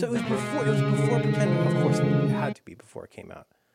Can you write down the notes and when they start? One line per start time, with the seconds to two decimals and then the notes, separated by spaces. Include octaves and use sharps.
0.16 A#3
0.25 A3
0.34 B2 G#3
0.61 C#3
0.66 C3
0.97 D3
1.28 D#3
1.45 F3
1.52 E3
1.75 D3
2.00 C#3
2.23 C3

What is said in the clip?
So it was Met before. It was before Pretend. Of course, it was. It had to be before it came out.